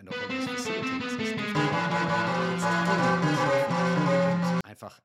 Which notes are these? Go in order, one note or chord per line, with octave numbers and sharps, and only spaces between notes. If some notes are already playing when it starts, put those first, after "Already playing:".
B3
C4
B3
A3
C4
B3
A3
G#3
D3 G#3
B2
A2 F3
A2 F3
A2 F3
B2
A2
A2
B2
D3
B2
C3
B2 F3
D3
C3
B2